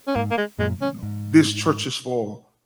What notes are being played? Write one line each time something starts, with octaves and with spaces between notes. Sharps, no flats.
C#4
G#2 A#3
A#3
G#3
F#2 A#2 G#3
C#4
G#2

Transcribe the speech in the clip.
You know, this church is for